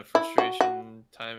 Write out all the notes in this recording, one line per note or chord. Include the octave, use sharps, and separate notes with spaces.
E4
F#4
F#4